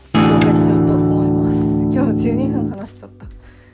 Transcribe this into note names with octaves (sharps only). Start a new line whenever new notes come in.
D2 A2 E3 G#4